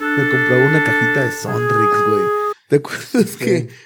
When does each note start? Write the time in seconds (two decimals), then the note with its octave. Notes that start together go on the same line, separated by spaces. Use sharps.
0.01 D4 A4
1.48 G#4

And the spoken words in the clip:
me compraba una cajita de Sonrix, güey. ¿Te acuerdas que,